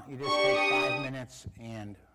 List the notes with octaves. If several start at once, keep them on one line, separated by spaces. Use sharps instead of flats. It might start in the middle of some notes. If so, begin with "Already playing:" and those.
D4 G4 C#6
D#6